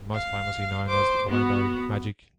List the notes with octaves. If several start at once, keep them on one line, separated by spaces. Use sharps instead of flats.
F5
C5 D6
B3 F#4